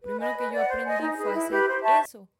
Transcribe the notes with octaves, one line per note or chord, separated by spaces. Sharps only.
B4
D#5 G#5 B5
B4
D5 F#5
C5
D#5 G#5
D#4
G#4 B4
E4
G4 B4
C5
E5 A5 C#6